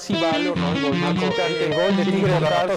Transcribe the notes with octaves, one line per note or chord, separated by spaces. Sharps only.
E4
D4
F2
C#4
F3
F#3
A#4
D#5
G3
D#3
D#5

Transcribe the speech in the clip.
si vale o no el gol de Marco, visitante. el gol de anotó